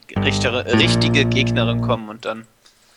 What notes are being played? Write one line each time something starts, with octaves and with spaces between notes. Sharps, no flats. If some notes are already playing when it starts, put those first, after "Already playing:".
G1 G2
A2
A#1 A#2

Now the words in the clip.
richtige, richtige Gegnerin kommen und dann.